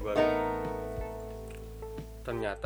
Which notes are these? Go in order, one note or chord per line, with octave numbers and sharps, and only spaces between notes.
A3 B3 D#4 A#4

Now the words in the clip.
gua gitu. Ternyata